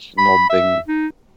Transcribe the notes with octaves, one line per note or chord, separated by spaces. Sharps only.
B5
E5
D#4